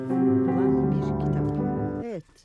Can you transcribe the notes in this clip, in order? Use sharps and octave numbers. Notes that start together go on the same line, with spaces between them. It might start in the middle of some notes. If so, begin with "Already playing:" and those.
Already playing: C3
F#3 C4 G4
C3
F#3 C4 G4
D2
D3 G3
D2
D3 G3
D3
G3 B3
D3